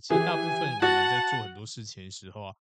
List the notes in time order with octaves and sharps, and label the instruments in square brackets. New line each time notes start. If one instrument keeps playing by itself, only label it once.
[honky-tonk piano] E3 G4 [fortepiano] G#4 [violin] G#5
[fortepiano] F#4 [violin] F#5 [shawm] A5 [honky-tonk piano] A6